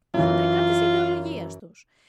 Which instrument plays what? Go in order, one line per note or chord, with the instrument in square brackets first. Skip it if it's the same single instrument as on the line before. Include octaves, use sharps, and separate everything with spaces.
[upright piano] F#2 E3 [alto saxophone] F4